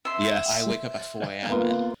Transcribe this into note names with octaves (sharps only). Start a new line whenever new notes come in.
E5 C6
A#3 B3 F4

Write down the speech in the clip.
yes, I wake up at 4 a.m. and